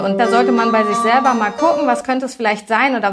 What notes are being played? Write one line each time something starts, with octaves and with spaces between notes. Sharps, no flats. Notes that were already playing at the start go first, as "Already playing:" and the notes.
Already playing: G3
G4
A#3
A#3
A#4
D4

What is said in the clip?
Und da sollte man bei sich selber mal gucken, was könnte es vielleicht sein oder